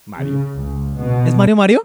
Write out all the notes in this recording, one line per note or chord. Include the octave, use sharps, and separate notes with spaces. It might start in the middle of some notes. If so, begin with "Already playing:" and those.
C#3
C#2
B2